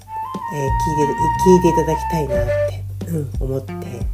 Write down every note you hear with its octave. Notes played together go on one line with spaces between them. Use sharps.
A5
C6
A#5
A#5
A5
D5
D5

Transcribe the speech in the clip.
えー、聞いて聞いていただきたいなって、うん、思って